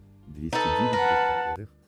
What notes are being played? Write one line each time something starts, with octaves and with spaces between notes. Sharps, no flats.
D#4 A4 B4
A#4 F#5 A5